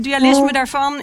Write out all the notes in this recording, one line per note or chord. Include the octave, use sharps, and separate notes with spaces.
C4
C#4